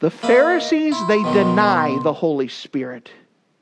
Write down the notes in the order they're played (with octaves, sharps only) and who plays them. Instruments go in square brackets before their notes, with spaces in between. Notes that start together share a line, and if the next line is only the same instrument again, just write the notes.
[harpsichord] A#3 B4 E5 [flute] D#5
[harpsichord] E4 [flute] C6
[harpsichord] B2 D#3 F#3